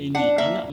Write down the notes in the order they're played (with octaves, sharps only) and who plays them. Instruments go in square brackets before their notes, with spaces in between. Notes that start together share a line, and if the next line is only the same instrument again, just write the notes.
[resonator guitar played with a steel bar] D4 F#5
A#3 E5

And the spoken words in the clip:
ini anak